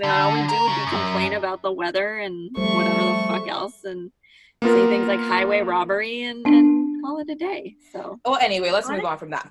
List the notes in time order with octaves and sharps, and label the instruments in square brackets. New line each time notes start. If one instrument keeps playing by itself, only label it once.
[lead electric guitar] D3
A#4
C#3
F#2
[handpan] F3 G3 C5 [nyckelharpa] A3 C#6
[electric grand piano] A#3 B3 F4 A#4
[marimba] B3 D4